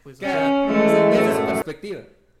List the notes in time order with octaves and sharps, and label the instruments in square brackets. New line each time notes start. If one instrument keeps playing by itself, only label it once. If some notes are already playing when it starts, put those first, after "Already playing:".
[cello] C#4
[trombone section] E3 G#3 [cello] A3
[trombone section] F#2 A2 [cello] A3